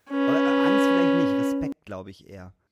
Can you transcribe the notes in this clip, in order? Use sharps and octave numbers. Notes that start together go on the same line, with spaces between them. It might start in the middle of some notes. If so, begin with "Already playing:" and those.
C#4 B4